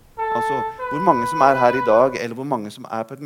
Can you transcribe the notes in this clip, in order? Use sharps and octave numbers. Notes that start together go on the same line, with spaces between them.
A4
B4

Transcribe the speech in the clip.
Altså, Hvor mange som er her i dag, eller hvor mange som er på et